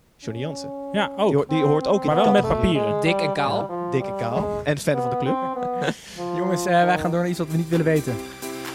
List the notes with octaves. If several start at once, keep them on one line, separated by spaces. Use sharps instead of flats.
C#4
C4
C4
B3
A3
G#3
G3
G3
F3
G3
G#3
B3
C4
B3
F3
D#3